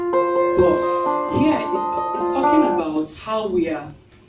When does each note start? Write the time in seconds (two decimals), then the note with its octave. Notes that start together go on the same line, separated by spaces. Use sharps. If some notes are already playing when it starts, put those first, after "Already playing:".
Already playing: F4
0.13 C5
0.36 C5
0.59 C5
0.82 D#5
1.06 D4
1.28 D4
1.51 D4
1.75 D#5
1.97 D#5
2.20 F4
2.43 D4